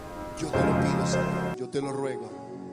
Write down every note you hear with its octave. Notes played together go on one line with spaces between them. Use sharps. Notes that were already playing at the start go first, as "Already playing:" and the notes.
Already playing: F2
F2 C#3 F3 G#3 C5
C5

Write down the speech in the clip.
yo te lo pido, Señor, yo te lo ruego.